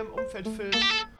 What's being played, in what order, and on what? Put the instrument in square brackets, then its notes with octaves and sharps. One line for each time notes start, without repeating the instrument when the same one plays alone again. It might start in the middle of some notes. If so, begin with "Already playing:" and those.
Already playing: [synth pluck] A4
C5
A3
[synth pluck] A#3 [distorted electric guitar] A4
[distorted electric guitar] G4
A4